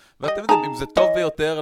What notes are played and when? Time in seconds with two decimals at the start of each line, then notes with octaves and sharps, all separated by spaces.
0.24 G3 D#5
0.49 D#4 G#4 A5 A#5
0.97 E3 C#5 D#5